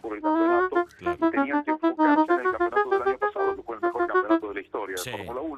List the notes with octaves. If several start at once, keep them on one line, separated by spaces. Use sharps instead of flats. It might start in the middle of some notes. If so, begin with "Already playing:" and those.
D#4
E4
F4
F#4
F4
F4
E4
C#4
D4
D#4
E4
D#4
D4
D#4
F4
F#4
F4
G#4
G4
G4
G#4
G4
F4
F4
F#4
E4